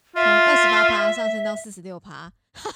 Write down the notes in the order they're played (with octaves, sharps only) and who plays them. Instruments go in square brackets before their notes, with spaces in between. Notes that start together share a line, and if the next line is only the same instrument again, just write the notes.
[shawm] F4 [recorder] E5